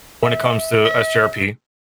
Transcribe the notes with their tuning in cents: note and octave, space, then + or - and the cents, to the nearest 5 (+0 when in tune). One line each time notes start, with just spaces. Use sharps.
E5 -30
E5 -45